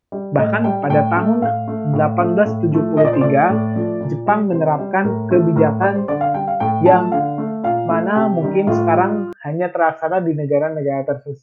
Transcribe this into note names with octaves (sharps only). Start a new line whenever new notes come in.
G3
A2 D#5
G3 G5
A2 G5
A3
A2 F5
A3
A2
A3
A2
F3 A3
A#2 D#5
D5
C5
A3 D5
A2
F3 A3
A#2
G3
C3 C5
G3
A2 A#4
F3 A3
A2 A#4
G3 D5
C5
D3 D5
F5
G3 G5
F5
A2 G5
F3 A3 A5
D3 F5
A3
A#2 F5
A3
C3 G4
D#3 G3
A2 F4
G3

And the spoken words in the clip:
Bahkan pada tahun 1873, Jepang menerapkan kebijakan yang mana mungkin sekarang hanya terlaksana di negara-negara